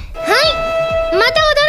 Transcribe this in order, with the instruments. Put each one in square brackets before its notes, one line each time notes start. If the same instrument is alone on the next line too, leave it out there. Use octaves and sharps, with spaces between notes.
[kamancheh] E5